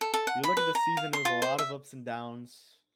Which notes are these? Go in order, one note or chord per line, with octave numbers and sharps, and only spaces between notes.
A4
A4
F#5
B5
B4
A#5
F5
C6
F4
C5
E5